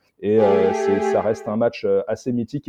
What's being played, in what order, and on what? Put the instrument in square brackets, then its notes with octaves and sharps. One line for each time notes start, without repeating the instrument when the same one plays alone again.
[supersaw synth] A3 G4 G#4